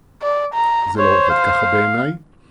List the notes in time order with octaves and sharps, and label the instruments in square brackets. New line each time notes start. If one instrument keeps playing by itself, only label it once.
[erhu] D5
A#5
[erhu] C5 [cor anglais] C#5
[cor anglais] F5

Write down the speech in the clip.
זה לא עובד ככה בעיניי.